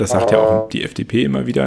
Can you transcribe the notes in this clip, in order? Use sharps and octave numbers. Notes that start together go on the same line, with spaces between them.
B2
F#2
A#2
G#2
A2